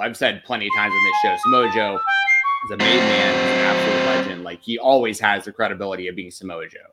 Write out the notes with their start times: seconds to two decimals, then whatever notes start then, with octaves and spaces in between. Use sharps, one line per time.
0.69 C6
0.88 C6
1.12 G#5
1.43 D#6
1.62 A5
1.94 E6
2.06 G5
2.26 C7
2.43 C#6
2.80 F#3 C4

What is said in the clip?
I've said plenty of times on this show, Samoa Joe is a made man. He's an absolute legend. Like he always has the credibility of being Samoa Joe.